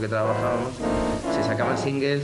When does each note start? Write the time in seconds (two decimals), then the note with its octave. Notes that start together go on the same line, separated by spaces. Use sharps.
0.23 B2 E3 G3 A#3 B4 C5
0.80 F3 A3 A#3 C4 D4 D#4
1.24 E3 A3 C#4 D4 E4 F4
1.59 C2 F2 G#2 F3 F#3 G#3